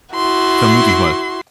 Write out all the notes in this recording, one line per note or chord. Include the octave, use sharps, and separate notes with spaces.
E4 F#4 C6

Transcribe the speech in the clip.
Vermute ich mal.